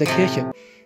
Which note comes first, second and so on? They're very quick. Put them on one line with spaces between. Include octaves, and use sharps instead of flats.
F3 C3 A2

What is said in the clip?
der Kirche